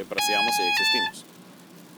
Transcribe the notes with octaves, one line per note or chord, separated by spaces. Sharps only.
G#5
G#5
A5